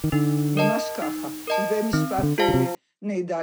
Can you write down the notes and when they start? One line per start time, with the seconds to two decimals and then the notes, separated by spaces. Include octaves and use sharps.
0.04 D#3
0.12 D3 D#4
0.57 A#4 D#5 A5
1.02 D#4
1.47 A#4 D#5 A5
1.93 D#3 C4
2.18 C3
2.23 D3
2.38 F4 C5 F5 A5
2.48 D3
2.54 C3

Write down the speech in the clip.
ממש ככה, שזה משפט אה, נהדר.